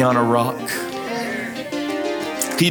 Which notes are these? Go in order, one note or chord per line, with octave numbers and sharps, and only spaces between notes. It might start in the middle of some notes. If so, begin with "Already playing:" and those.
Already playing: D4 F4
C4 D#4 A#4
A#3 D4 G4
G4
C4 F4
C4 G4
A#3 A#4
G#4
C4
C4 D#4 C5
D5
D4 F4 C5
D5
D#4 G4
F4 G#4
D#4 G4
A#4
C4 D#4 C5
D5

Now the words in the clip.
on a rock. He